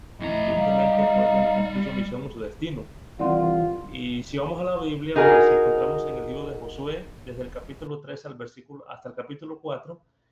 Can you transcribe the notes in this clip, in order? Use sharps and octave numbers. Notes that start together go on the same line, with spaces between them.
F2 A3 D#4 E4 A#5
G3 F5 A#5
C2 E3 F4 D5 F#5 C6
D#4 F#4 G#4 A#4